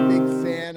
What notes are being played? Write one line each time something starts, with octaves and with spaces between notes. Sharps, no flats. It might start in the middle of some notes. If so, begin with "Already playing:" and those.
Already playing: C3 D#3 C4 G4